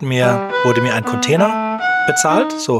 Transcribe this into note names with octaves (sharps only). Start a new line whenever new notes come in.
G3
B4
B3
A3
F#5
D#4